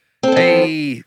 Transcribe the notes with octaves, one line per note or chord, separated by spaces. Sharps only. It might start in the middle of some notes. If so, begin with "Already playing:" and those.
F3 B3 C4 A4